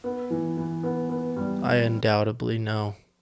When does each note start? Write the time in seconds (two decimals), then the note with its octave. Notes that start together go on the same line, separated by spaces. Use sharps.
0.04 B3
0.30 E3
0.57 E3
0.83 B3
1.09 B3
1.37 G3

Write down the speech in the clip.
I undoubtedly know